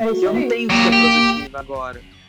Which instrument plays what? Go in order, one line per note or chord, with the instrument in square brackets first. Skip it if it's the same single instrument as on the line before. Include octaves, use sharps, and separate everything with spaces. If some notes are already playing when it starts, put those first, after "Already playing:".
[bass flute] F#4
[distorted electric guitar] F#3 G4 [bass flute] A#3
[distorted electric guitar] G4